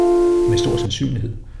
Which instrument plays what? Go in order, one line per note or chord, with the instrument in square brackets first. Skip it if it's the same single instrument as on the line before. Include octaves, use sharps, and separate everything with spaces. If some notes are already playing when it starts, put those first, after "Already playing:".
Already playing: [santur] A3 D4 F4 F5